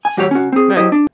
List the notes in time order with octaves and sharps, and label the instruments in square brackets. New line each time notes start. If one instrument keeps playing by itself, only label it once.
[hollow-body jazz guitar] G#5
G3 F#4 G4 C#5
C#4 F#4
C4 G#4
F#3 E4 G4 C5 D#5
D4